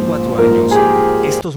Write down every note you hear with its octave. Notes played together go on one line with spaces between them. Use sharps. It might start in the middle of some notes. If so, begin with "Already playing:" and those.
Already playing: A#1 G#2 F3 C5
A#1 G#2 F3 A#4
G#4
G4